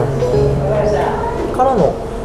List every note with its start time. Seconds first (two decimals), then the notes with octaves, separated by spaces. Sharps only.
0.21 B4
0.33 C#2 C#3 G#4